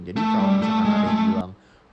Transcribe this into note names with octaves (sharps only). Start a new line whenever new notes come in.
A3
G3
A3
G#3
A3